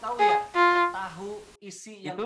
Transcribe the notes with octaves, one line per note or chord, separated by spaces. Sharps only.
G#4
F4